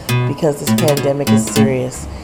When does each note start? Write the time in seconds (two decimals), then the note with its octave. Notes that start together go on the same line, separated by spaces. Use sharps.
0.09 B2
0.67 A2
0.78 B2
0.88 C#3
0.97 B2
1.27 A2
1.47 G#2
1.56 A2